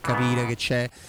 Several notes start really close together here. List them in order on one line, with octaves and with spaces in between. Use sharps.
E3 C#3 G#2 B3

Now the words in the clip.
capire che c'è